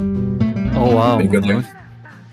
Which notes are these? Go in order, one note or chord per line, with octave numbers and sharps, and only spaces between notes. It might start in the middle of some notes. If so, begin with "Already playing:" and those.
Already playing: F#1 G3
B2
A2 A3
G3
B1
A3
A2 B3
C4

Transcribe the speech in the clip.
O wow. Gadaj...